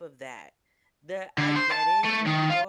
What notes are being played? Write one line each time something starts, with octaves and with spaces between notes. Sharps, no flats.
D3
C5
A5
A3
D#3
F4